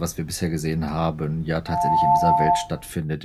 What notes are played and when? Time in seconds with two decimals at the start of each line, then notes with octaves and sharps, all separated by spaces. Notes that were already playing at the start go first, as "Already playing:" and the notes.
1.68 F5 A5